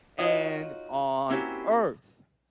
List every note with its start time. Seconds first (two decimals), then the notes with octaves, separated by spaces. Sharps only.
0.18 D#4 F4 F#4 C#5 D#5
1.29 A#3 C4 C#4 E4 F#4 G4